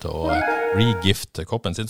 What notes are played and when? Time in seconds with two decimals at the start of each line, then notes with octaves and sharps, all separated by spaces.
0.23 D#4
0.29 F5
0.35 F#5
0.41 G#5
0.48 A#4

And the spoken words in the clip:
til å regifte koppen sin.